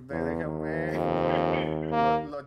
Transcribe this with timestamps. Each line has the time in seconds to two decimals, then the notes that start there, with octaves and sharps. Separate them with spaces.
0.11 E2
0.44 D#2
0.95 F2
1.92 A#3